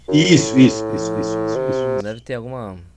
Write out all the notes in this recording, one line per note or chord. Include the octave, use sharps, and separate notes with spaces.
F#2
A2
C3